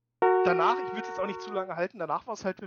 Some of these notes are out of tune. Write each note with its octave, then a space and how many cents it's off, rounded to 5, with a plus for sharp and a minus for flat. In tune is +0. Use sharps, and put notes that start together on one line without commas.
F#4 +0 A#4 -35